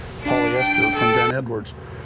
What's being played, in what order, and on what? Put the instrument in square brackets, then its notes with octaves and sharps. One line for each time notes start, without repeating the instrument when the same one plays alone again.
[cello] D4
G5
A4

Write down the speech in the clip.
polyester from Dan Edwards.